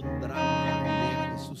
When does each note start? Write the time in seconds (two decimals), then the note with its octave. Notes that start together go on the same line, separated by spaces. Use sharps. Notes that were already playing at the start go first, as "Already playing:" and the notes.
Already playing: D#2 C#3
0.35 F2 C#3 D#4
0.85 D#4